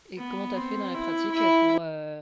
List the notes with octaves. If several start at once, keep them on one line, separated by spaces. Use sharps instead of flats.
B3
C4
E4
E4